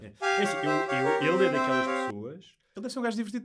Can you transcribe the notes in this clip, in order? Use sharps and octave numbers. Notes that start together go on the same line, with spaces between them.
G4 F5 G#5
C#5 F5
G4
C5 E5
G4 C#5 F5
A#4 C#5
C4 C5
C5
C4 C5 E5
E5 G5
G4 C#5 F5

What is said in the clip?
causa- É assim, eu, eu, ele é daquelas pessoas, Ele deve ser um gajo divertido